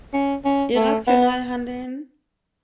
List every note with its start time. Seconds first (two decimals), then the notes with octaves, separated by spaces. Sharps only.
0.13 C#4
0.45 C#4
0.75 A3
1.07 B3